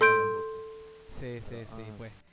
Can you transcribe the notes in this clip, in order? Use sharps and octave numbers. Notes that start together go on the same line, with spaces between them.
A4 C6 G6 D7